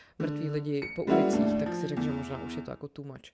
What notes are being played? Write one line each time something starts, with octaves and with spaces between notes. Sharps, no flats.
D3
C#7
G3 G#3 A#3 C#4 E4 F#4
D#2 A2 D4
F3
E2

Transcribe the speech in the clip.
mrtví lidi po ulicích, tak si řekl, že možná už je to jako too much,